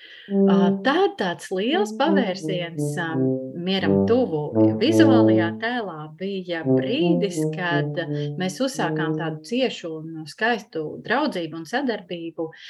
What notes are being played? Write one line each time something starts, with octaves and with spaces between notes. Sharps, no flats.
G3
A3
G3
D#3
D3
C3
G2
A2
A2
C3
F3
D#3
D3
D3
D#3